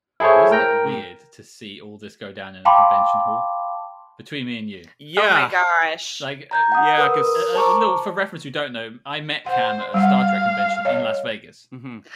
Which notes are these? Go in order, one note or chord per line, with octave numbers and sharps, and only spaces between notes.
E4 G#4 A4 C5 C#5
A#4 G5 A#5
F5 G5 A5 B5 C6 D6
A#5 G6 G#6
F#5 D#6
A#4 B4 D#6 E6
A#4
C5 A5 A#5 C#6 D6
C5 F#5
G3 F5 F#5
C#5 D#5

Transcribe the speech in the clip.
wasn't Hmm. it weird to see all this go down in a convention hall? Between me and you. Yeah. Oh my gosh. Like, uh, Yeah, because. a, a little for reference, who don't know, I met Cam at a Star Trek convention in Las Vegas.